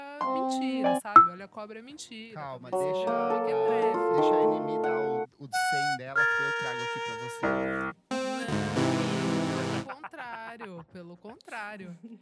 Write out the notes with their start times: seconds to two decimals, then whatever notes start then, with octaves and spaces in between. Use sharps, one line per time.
0.21 C4 C6
0.84 D5 G#5
1.16 E6
2.72 F#3
3.07 A#3
3.30 A4
3.68 A#3
3.82 A4
3.94 F4
4.18 D#3
4.42 A3
4.84 F#5
5.53 F#5
6.16 A#4 F6 G#6 A6
7.43 C2
8.11 C4
8.48 D2 G#2
8.76 G#2 C3 E3